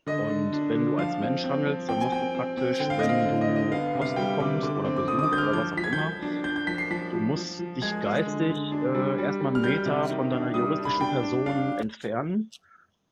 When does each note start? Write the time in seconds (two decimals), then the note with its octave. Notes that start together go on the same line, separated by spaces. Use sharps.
0.07 D3 D#5
0.29 D3
0.53 D4
0.75 D3
0.98 F3 F5
1.21 C4
1.44 C4
1.66 F3
1.89 C4 G5
2.01 G#5
2.12 C4 G5
2.35 C4
2.57 C4
2.80 D3 G5
2.90 F5
2.99 C4 D#5
3.09 F5
3.25 D3
3.41 D#5
3.48 D3
3.56 D#5
3.71 B3 F5
3.87 F5
3.95 C3
4.01 F5
4.16 G3 G5
4.40 C3 D6
4.63 D3 D6
4.85 C4
4.96 D6
5.08 D3 D#6
5.19 D#6
5.23 D6
5.31 D3 G6
5.38 F6
5.53 F3 G6
5.77 F3 B6
5.84 G#6
5.93 G6
5.99 F3 G#6
6.22 D4
6.44 D4 G6
6.56 G6
6.67 F3 B6
6.78 C7
6.90 F3 B6
7.13 F3
7.36 F3
7.59 F3
7.82 G#3 G#6
8.05 G#3
8.26 D3
8.49 D3
8.72 D4
8.95 G3
9.18 G3
9.40 G3
9.55 F6
9.63 G3 G6
9.86 C3
10.09 D#3
10.32 D4
10.54 G3 D#6
10.78 D4
10.85 B5
11.00 D4 G5
11.23 D4
11.46 D4 F5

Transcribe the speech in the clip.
Und wenn du als Mensch handelst, dann musst du praktisch, wenn du Post bekommst oder Besuch oder was auch immer, du musst dich geistig äh, erstmal einen Meter von deiner juristischen Person entfernen